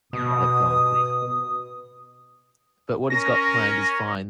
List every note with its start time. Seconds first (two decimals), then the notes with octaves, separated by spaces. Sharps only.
0.13 B2 D#6
3.10 C#4 A#4 A#6